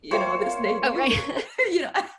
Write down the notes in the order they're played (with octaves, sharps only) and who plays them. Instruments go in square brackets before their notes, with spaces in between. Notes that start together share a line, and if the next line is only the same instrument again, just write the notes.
[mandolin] A#3 C5 [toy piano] F4 E5 G5 [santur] C#5 [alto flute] F5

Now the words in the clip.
You know, this lady. Oh, right. you know,